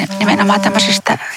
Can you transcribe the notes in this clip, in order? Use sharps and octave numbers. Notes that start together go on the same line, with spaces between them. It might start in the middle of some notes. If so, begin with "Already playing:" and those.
G3
F#3
G3